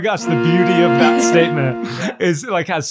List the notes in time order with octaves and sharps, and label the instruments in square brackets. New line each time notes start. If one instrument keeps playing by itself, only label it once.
[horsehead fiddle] A#3 F4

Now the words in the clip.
gosh, the beauty of that statement is like has